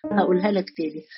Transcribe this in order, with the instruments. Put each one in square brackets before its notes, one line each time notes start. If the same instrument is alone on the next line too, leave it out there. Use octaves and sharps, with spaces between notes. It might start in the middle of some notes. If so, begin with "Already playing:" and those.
[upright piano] D#4
G#3
D4